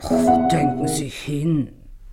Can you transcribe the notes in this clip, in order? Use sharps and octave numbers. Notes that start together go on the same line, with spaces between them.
E2 E5
E2 F#5
C3
C3
D#3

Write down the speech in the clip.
Oh, wo denken Sie hin?